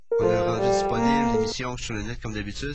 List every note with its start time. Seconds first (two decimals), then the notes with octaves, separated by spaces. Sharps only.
0.12 A#4
0.22 F3 A4
0.59 G3
0.96 A#3
1.34 A4